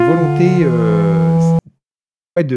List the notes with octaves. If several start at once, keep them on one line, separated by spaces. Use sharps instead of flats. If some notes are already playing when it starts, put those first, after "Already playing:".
Already playing: F4
D3
E3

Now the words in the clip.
volonté euh,